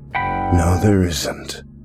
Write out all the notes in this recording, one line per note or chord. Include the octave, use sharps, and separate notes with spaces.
F#1 F#5 G5 B5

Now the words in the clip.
No, there isn't.